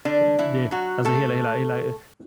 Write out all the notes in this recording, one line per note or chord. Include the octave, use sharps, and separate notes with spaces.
D3 D4
E3 E4
F#3 F#4
A3 A4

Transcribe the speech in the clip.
Det, alltså hela, hela, hela,